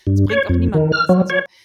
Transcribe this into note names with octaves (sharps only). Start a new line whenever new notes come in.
G2
C#5
F2
D#3
F6
F#3
C#5